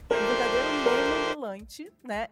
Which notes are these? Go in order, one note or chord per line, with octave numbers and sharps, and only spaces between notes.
F3 A3 D4 G4 A#4 C5
A#4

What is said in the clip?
um verdadeiro meme ambulante, né?